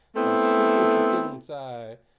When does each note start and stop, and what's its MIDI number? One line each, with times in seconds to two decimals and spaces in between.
0.16 1.40 57
0.16 1.40 59
0.16 1.40 60
0.16 1.40 64
0.16 1.40 69